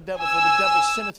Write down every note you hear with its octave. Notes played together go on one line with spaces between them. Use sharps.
G#5 E6